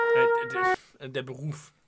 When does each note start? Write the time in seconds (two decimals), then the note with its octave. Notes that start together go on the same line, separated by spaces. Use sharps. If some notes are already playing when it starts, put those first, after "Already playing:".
Already playing: A#4
0.56 F#4